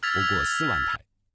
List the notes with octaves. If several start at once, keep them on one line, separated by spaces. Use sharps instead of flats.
E6 F6 G#6 A6 B6 F7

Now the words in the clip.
不过四万台。